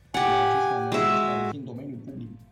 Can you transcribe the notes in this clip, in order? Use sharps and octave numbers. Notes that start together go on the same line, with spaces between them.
G4 F#5 G#5
G#3 F#4 E5